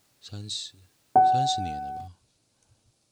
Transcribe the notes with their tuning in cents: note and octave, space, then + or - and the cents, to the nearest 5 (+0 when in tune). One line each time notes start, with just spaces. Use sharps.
F#5 +20